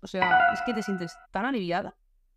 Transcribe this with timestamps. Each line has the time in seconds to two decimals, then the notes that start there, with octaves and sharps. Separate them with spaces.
0.22 B5
0.31 F#5
0.40 F5
0.49 E6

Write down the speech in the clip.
o sea, es que te sientes tan aliviada.